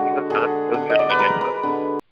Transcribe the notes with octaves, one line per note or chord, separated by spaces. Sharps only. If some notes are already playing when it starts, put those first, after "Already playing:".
Already playing: D3 G#3 F#4
D3 G#4
D3
D#5
D5
B4
G#3 A#4
B4
D3